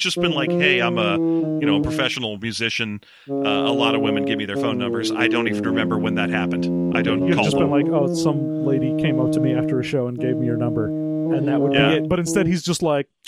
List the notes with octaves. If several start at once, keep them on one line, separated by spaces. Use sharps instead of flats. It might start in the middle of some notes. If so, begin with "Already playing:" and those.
F3
D#3
F3
F#3
F3
E3
D#3
D3
D#3
C#3
C#3
B2
A#2
A2
A2
A#2
G#2
F#2
F2
F2
F#2
F#2
G#2
C#3
D3
E3
F3
E3
D#3
D#3
E3
D#3
D3
C#3
C#3
D#3
E3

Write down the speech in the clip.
just been like hey i'm a you know a professional musician uh, a lot of women give me their phone numbers i don't even remember when that happened i don't you've just them been like, "Oh, some lady came up to me after a show and gave me your number," and that would Yeah. be it. But instead, he's just like,